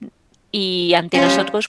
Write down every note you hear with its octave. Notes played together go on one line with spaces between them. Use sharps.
F3 G3 C#4 F4